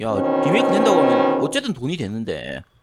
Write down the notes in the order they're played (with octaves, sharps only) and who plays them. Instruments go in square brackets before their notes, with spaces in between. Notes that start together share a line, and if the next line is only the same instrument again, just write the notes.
[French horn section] B2 D#3 E3 C4 C#4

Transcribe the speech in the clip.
야, 리메이크 된다고 하면 어쨌든 돈이 되는데.